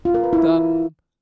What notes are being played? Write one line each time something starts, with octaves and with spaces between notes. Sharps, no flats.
F4
A#4
B4
E4